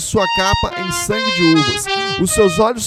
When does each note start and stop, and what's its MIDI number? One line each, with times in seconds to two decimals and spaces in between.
0.18 0.63 82
0.71 1.03 65
1.11 1.50 72
1.54 1.76 68
1.85 2.18 67
2.29 2.60 75